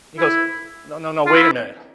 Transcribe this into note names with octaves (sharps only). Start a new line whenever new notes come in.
E4
F4
E4